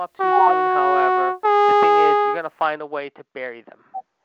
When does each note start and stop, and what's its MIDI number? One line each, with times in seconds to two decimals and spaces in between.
0.21 1.33 66
1.45 2.32 68